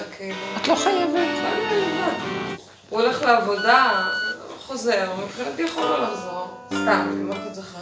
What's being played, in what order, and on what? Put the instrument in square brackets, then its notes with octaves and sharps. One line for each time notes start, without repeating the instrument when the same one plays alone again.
[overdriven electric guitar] D#4 B4
[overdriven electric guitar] C4 [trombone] D4 [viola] A4 E5
[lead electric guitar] G#2 B2 [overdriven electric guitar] F#4 [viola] F#5 A#5
[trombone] E3 [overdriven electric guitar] A4 D#5
[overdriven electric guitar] F2 D3 [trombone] G3 [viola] F#4 G4
[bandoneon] F#6
[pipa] F3 B3
[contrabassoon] G2 [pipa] F3 F#3 F4
[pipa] D4 E5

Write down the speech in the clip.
כאילו. את לא חייבת. בא לי לבד. הוא הולך לעבודה, חוזר, מבחינתי יכול לא לחזור. סתם, אני אומרת את זה חיים.